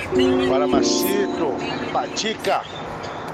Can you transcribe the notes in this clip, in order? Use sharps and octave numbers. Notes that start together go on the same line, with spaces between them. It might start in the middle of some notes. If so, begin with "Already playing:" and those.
C4 F#4
A#3 D4 F4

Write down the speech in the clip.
Paramachito, Patica,